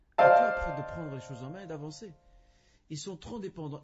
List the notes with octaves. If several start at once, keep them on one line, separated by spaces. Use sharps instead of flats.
C5 D5 D#5 F5 A5